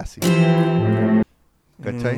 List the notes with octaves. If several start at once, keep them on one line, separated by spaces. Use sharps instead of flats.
E3 F3 C4 G4 C5
A2